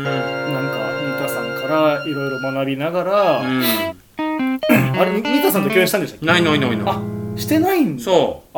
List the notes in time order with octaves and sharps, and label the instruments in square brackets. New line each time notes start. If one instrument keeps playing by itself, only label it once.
[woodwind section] A#2 [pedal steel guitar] C#3 [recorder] C5 [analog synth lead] F6
[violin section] G#5
E4
[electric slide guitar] D#4
C4
D#5
C3
F#3
D4
G3
A3
G2 A#2 F3 G#3 E4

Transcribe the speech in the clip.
なんかニタさんからいろいろ学びながら、うん。あれニタさんと共演したんでしたっけ？ないないないない。あしてないんだ。そう。